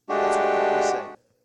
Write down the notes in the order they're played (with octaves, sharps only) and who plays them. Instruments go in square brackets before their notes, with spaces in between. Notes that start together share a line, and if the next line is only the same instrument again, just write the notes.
[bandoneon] G#3 A3 D4 F#4 G4